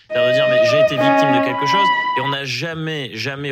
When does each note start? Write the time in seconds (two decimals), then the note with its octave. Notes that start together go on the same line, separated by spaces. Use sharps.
0.12 D#5
0.96 C#4 D#5
1.51 B5